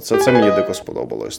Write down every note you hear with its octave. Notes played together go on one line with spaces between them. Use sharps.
G4
G#5
B4
G#5
D#5